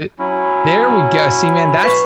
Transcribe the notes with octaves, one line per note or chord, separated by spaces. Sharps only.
F#3 C#4 E4
B4 C#6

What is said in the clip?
There we go. See, man, that's